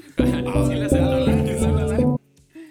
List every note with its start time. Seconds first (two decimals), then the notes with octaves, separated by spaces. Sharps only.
0.19 C2 C3 B3
0.55 C2 C3 D4
0.91 E2 D3 C4
1.26 E2 D3 A3
1.61 E2 D3 A3
1.98 D3 B3